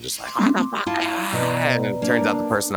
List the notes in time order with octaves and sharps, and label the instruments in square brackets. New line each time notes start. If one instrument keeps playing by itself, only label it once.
[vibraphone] C6 D6
[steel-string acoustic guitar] E4 F4 A5
[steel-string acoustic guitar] B2 [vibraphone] B4 D5 A#5
[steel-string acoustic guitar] A#3 [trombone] D4